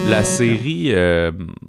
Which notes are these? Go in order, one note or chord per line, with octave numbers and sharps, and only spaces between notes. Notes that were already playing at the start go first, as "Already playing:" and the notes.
Already playing: F#3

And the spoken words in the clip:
La Donc, euh, série euh,